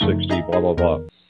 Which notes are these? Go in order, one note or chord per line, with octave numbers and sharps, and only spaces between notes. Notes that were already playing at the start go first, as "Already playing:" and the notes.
F#2 C#3 F3 A3 D#4
D#4 G#4 D#5 E5 A#5
D#4 G#4 D#5
E2 D#3 A#4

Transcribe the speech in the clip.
60, blah blah blah.